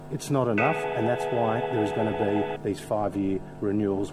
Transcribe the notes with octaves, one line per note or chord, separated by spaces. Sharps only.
G#4 B4 E5 F#5 G#5 A5